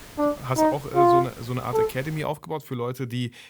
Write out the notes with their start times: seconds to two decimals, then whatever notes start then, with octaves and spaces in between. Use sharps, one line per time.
0.18 D4
0.56 D#4
0.95 F4
1.73 A4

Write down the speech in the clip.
Du hast auch äh, so, eine, so eine Art Academy aufgebaut für Leute, die,